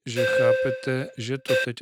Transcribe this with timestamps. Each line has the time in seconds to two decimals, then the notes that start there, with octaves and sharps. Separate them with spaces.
0.17 C5
1.48 C5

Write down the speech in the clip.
že chápete, že to teď